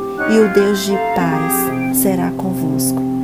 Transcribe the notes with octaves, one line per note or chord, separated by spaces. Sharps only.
C#4 D#4 F#5 F#6
F4 F6 G#6
E5 C6 G6
A4 F5 A#5
G4 G#4
G5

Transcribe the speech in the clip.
e o Deus de paz será convosco.